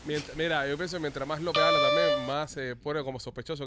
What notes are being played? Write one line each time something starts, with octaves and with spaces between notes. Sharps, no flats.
D5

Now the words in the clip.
Mientras- mira, yo pienso que mientras más López habla también, más se pone como sospechoso